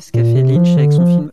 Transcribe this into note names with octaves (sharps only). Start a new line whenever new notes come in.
A#2
C3
F3
D3
F3